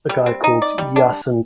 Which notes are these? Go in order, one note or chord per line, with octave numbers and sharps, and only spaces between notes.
G3
C4
D#4
D5
G3
D4